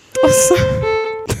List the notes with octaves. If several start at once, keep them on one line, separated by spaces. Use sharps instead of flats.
C5
A4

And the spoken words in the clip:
Og så,